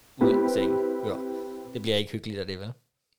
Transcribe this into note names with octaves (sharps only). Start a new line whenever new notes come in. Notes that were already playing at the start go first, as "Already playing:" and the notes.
C4 E4 G4 B4